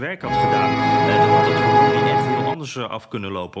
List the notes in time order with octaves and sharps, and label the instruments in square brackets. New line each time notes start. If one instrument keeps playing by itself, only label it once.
[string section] A1 C3 E3 G#4